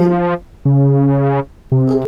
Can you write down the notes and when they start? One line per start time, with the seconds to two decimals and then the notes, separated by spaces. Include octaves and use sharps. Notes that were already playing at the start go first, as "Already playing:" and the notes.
Already playing: F3
0.65 C#3
1.72 C3